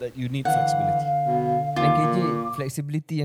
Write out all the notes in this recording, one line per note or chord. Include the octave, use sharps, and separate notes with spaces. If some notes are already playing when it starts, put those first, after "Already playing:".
D3 E3 F5 F#5
B2
D#2 F4 D6
A#2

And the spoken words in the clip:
that you need flexibility dan KJ, flexibility